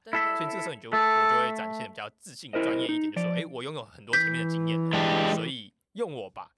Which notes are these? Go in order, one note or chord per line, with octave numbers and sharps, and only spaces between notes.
E4 A4 E5
A3 A4
E4 A#4 C5 D#5
D#4
F3 D5
E3 G6 B6
G#3 D4 G4